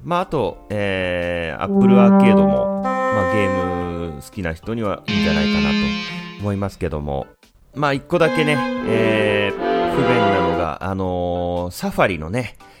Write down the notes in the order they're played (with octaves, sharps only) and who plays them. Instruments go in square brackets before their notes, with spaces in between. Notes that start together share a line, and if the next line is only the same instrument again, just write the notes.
[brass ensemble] G3
[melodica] C4
[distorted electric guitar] F3 [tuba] G#3
[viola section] B3 C5 G#5
G3 E4 G4 A4
F3 B3 D4 G4 A4 C5
E3 F3 G4 G#4 F5 B5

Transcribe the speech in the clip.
まああと、えー、Apple Arcade も、まあゲーム好きな人にはいいんじゃないかなと思いますけども、まあ一個だけね、えー、不便なのが、あのー、サファリのね、